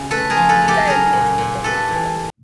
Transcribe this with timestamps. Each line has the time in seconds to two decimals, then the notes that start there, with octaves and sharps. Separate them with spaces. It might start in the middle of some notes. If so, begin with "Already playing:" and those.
Already playing: C#3
0.11 A3 A4 B4
0.30 G#4 A#4
0.37 F3
0.49 A4 B4
0.62 C#3
0.68 G4 A4
0.85 F#3 G#4 A#4
1.13 A#2
1.38 A#2
1.63 G3 A4 B4
1.90 E3